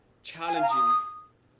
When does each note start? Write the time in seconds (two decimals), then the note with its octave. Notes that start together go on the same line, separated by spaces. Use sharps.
0.48 G#5
0.55 F5
0.63 A#5
0.70 D#6